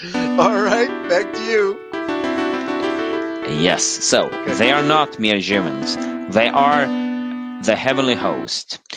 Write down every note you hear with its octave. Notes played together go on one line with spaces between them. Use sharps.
B3 D4
D4 F#4
E4 G4
D4 F#4
E4 G4
F#4 A4
E4 G4
D4 F#4
C4 E4
D4 F#4
C4 E4
D4 F#4
E4 G4
F#4 A4
E4 G4
F#4 A4
E4 G4
G4 B4
E4 G4
C4 E4
D4 F#4
F#4 A4
C4 E4
B3 D4
C4 E4
B3 D4
C4
B3 D4
D4 F#4
C4
C4 E4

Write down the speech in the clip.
All right, back to you. Yes. So Okay. they are not mere humans. They are the heavenly host.